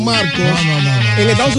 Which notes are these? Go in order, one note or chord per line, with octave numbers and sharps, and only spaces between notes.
C#4
B3
G3
G3
G#3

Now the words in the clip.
Marcos, No, no, no, no, en no, Estados sí.